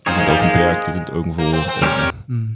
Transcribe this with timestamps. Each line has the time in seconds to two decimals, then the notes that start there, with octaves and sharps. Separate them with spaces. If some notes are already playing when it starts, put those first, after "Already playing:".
0.06 F3 A#3 C4 D#4 G#4 C#5
0.17 G#3
0.29 G3
0.40 G#3
1.38 A#3
1.53 C4
1.68 C4
1.82 G3 C4 C#4 G4 A#4 C#5